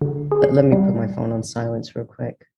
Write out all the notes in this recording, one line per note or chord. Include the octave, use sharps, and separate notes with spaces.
D3
G#4
G3